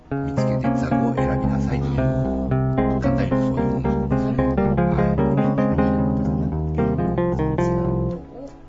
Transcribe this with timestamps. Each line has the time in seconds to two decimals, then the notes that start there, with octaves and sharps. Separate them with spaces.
0.12 C#3
0.37 C3 G#3 C4
0.64 C3 A#3 C#4
0.91 C3 A#3 C#4
1.17 C#2 G#3 C4
1.44 C#2
1.71 C#2
1.98 C3
2.24 C2
2.51 C3
2.78 C2 G#3 C4
3.04 C3 A#3 C#4
3.31 C3 G#3 C4
3.57 C#2 G3 A#3
3.84 C#2 G3 A#3
4.11 C3 G#3 C4
4.38 C#2 G#3 C4
4.58 G3 A#3
4.65 C#2
4.77 F3 G#3
4.91 C#2
4.98 F3 G#3
5.18 C#3 G3 A#3
5.37 G#3 C4
5.44 C#3
5.58 G#3 C4
5.72 D#2
5.78 G#3 C4
5.99 C#3
6.25 D#2
6.52 D#2
6.78 C3 G3 A#3
6.98 F3 G#3
7.05 C2
7.18 F3
7.32 C2
7.39 D#3
7.58 C2 F3
7.85 C2